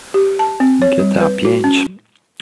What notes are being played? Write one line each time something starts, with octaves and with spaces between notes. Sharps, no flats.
G4
A5
C4
C#5
G3
B4
F#4
C#4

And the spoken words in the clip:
GTA 5